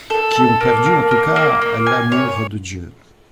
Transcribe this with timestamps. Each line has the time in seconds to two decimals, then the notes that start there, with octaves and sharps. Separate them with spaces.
0.10 A4
0.36 A4
0.61 A#3
0.86 A#3
1.11 A#3
1.36 A#3
1.62 A#3
1.86 G#5
2.12 C#5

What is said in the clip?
qui ont perdu en tout cas l'amour de Dieu.